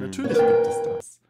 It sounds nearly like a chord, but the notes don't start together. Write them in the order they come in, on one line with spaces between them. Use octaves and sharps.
C#5 B4 A#4 G5